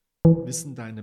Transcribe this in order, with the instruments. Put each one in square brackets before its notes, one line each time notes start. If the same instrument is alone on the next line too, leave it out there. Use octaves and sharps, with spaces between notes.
[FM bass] E3